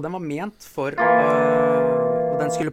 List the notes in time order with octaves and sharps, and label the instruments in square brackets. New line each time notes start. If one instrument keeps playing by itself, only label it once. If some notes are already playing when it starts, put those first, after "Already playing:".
[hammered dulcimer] E3 A#3 F4